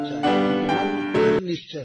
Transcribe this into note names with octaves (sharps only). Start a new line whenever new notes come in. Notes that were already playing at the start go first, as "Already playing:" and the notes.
Already playing: D3 F5
G3 B3 D4 F#5
G2 G5
D3 F#3 A3